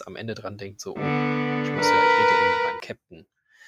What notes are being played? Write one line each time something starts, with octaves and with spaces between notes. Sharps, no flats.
D3 B3
A#4 B4